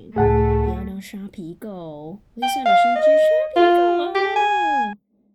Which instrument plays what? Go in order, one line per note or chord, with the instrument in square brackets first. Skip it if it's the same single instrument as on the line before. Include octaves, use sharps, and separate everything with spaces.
[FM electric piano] C#2 A2 [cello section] A3 [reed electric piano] G#4 F#5 A5
[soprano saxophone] G5
F5
D#5
F4
G4
G#5